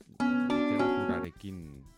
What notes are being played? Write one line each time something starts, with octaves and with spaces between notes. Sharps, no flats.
B3 C#4
D4 F#4
C#4 F#4
A#3